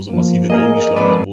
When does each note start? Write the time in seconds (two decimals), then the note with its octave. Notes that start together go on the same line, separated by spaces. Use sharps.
0.09 F3 A#3
0.50 A#3 G#4 A#4 D#5
0.96 F2 G#2 B4 D5